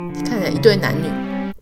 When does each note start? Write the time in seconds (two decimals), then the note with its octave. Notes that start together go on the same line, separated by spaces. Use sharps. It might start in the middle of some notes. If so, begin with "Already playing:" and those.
Already playing: F3
0.09 D3
0.32 E3
0.56 C#3
0.78 G3 E4
1.01 C4
1.24 C#4